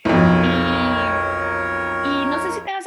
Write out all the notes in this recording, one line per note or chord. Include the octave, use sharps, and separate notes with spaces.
B1 F2 A#4 C#5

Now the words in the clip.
Y, y no sé si tengas